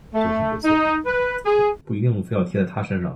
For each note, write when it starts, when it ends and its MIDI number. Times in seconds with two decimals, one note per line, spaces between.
0.14 0.56 57
0.64 0.98 63
1.06 1.38 71
1.46 1.69 68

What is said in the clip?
就很不错。不一定非要贴在他身上。